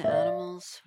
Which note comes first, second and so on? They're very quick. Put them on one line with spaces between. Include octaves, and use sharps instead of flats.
E5 D5 F5